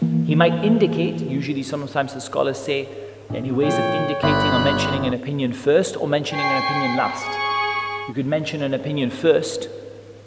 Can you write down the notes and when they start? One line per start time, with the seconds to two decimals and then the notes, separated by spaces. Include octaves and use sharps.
0.02 E3 A#3
3.30 A#1
3.63 A#2 E3 F3 C#5 G5
4.23 G1 G3 C#5 E5 B5 C6 F#6
6.33 G5 G#5 C#6 C7
7.21 G#4 C#6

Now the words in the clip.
He might indicate, usually sometimes the scholars say, any ways of indicating or mentioning an opinion first or mentioning an opinion last. You could mention an opinion first,